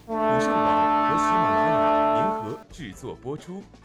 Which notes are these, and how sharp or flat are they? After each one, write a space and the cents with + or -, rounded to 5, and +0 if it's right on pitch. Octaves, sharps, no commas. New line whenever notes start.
A3 +0 D4 +10